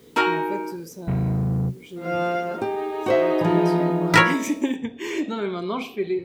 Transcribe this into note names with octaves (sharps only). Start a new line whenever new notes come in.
D#4 F#4 A#4 G#5 A#5
C3 F#3
F3 F5
D#4 G4 G#4
F#4 C5 E5
E3 F3
E4 A#4 C#5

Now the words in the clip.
Et en fait, ça, ça m'est tombé dessus, quoi. non, mais maintenant, je fais les.